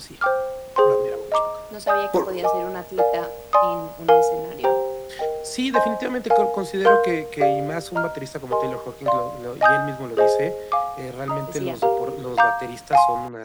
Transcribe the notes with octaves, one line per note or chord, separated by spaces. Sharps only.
C5 G5 D6 F6
G#4 C5 G5 C6
D#5 A#5 D6
D5 G#5 D#6 G6
A#4 D#5 G#5 D6
A#4 D5 F5 G#5
D5 G#5 C6 D#6
A#4 F5 G#5
G4 C5 G5 A#5
A#4 D#5 G5
C5 D#5 G#5 C6 G6
A#4 F5 G#5
A#4 F5 C6 G6
G4 D5 F5
D#5 A#5 F6
G4 A#4 D#5 G#5 C6
D5 F5 C6
D#5 G#5 D#6 G6
G#4 C5 D#5 G#5
F5 G#5 D6
D#5 A#5 D#6
G4 A#4 F5 A#5
F5 A#5 D6 G6
F5 G#5 C6